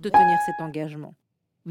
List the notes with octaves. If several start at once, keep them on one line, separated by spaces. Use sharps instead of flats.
G#5